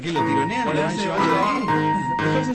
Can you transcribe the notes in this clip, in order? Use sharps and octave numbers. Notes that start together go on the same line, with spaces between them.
A2 E3 A#5
F#2 D#3
F2 C3 E3 B5
B5
C6
C6
G#2 D#3 A#5
G#2 D#3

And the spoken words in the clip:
¿Qué lo tironean? ¿Lo van Ponerse llevando de ahí? Dejarse